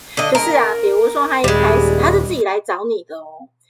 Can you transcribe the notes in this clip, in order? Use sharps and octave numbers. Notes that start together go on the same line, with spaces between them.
D3 D#5
A#4
D#1 G3 G#3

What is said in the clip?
就是啊，哦比如说他一开始他是自己来找你的哦。